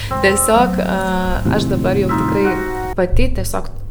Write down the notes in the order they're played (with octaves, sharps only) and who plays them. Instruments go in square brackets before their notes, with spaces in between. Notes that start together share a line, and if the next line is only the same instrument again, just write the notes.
[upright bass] E1 G#2 [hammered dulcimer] C4
[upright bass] F#3 A3
[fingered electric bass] D#2 A2 C3
[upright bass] G3 [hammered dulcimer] D#4 F4 E5
[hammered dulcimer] F#4 F#5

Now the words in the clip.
Tiesiog aš dabar jau tikrai pati tiesiog